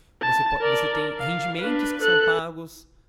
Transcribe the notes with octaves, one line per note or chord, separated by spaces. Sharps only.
A5
A#4 D5
F5
D4 B4
A4 F#6